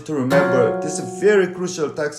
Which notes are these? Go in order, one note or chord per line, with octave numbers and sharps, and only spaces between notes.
F3 F#3 F4